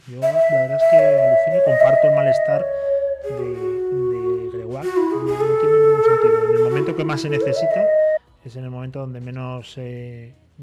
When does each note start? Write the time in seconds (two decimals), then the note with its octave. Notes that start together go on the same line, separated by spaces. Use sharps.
0.22 E5
0.38 E5
0.80 E5
0.99 C#5
1.18 E5
1.52 C#5
1.67 D#5
1.80 E5
1.95 D#5
2.14 E5
2.33 D#5
2.52 C#5
3.24 G#4
3.39 F#4
3.53 F#4
4.83 F#4
4.97 E4
5.11 G#4
5.26 G#4
5.41 A4
6.55 A4
6.70 F#4
6.78 E4
6.84 F#4
6.99 E4
7.13 E4
7.27 A4
7.42 C#5
7.56 E5
7.71 D#5